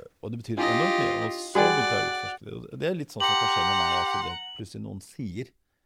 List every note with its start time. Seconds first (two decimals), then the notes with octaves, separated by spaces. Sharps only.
0.58 D4 E4 F4 G4 D#5
1.55 G3 F#4 G#4 D5 F#5 G5
3.20 G4 F#5 A#5 C6 F#7